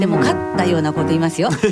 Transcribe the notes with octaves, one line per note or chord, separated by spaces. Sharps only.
G2 D#3 F#3 D#4 F#4
G2 D#3 G3
F#2 D#3 F#3